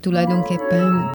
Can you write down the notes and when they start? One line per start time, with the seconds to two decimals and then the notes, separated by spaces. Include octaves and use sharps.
0.11 E3 A#3
0.27 D#4 F4 A4 C#5 B5
0.59 C4 D4 F#4 A4 C#5
0.78 E3 G#4 A4 C#5 E6
0.93 G2 C3 B3 A#5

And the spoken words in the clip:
tulajdonképpen